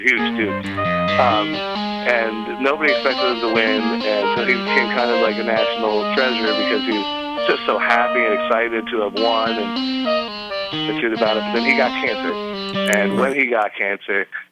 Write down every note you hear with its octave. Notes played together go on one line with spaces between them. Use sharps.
A#2 G#4
G2
C5
G2
D#5
F2
G2
D#3
G3
G#3
A#3 D5
C4
D5
A#3
C5
A#3
C4
A#3 G#4
C4
G#3 A#4
G#3
G3
G#3 A#4
A#3
C5
G#3
A#3 D5
G#3
D#5
A#3
C4 D5
D4
A#3 D5
D#5
C4
A#3
C4
A#3 D#5
G#3
G3 D5
D#3
A#3
G#3
A#3
C4
C4
G#3
G3
G3 D5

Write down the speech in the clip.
huge dudes. Um, and nobody expected him to win, and so he became kind of like a national treasure because he was just so happy and excited to have won and excited about it. But then he got cancer, and when he got cancer,